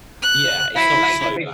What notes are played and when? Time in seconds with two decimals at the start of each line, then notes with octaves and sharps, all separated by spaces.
0.22 F#6
0.75 E4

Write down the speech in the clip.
Yeah, it's They- not later so big bad.